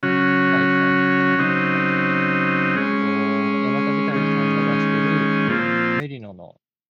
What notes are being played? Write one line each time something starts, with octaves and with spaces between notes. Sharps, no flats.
C#3 F#3 C#4 F#4
C#3 F#3 C4 D#4
G#3 C#4 G#4
D#3 G#3 C#4 G#4
A#2 F3 C4